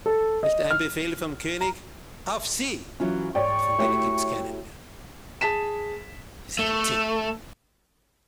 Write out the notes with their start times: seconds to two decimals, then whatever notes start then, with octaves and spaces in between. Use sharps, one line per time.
0.06 A4
0.43 D#5
0.71 F6
1.61 A#5
3.00 E3 F#3 C#4 F4
3.35 G#2 C#5 D5 G5 C#6
3.79 A3 E4 F#4 G4 C#5 G5
5.41 G#4 A5 B6 E7
6.59 A3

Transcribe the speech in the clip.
Nicht ein Befehl vom König, auf sie! Und von denen gibt es keinen mehr. Sie sind umzingelt.